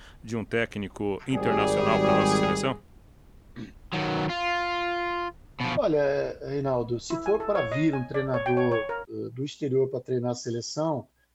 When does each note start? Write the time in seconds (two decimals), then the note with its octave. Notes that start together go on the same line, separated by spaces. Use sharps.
1.34 G#1 G3 G#4
3.93 D#3 F#3
4.30 F4
5.60 B2 F3
7.10 E4
7.26 G#5
7.40 A4
7.55 C#5
7.72 D#5
7.93 G#5
8.14 D5
8.34 C#5
8.46 G5
8.57 C#5
8.71 C#5
8.89 A#4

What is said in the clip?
de um técnico internacional para a nossa seleção? Olha, Reinaldo, se for para vir um treinador uh, do exterior para treinar a seleção,